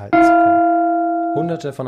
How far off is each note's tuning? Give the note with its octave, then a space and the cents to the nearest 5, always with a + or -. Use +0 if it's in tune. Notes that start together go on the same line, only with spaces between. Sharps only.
E4 +0 F5 -10